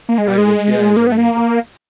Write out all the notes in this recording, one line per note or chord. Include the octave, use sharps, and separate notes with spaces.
A#3
G#3
G3
G#3
A#3
B3
A3
A#3